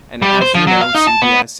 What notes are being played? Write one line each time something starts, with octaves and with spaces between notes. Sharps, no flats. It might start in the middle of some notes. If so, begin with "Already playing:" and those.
G3
C5
F3
F#3
F5
D#4
A5
B3